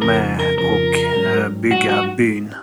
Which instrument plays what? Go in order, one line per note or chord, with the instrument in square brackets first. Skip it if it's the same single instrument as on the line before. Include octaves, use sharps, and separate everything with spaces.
[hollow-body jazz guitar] F2 C#3 F3 [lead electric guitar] A#4
[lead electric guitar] A#4
[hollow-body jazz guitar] F2 C#3 F3 [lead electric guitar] A#4
[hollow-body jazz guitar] G#2 F#3 C#4
[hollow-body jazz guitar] G#2 F#3 C#4 [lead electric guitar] F#4
[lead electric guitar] F#4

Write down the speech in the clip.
med och eh, bygga byn